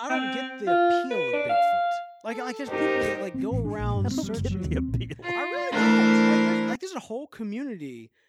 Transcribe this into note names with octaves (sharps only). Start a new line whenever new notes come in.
C4
F4
B4
D4
F5
A4
D#4 G4 A#4 C5
C4
A1
D4
A#1
G2
C4
G3
F#1
F#3
D#2
C4
A#1
F4
E3 A3 D4 A#4 C5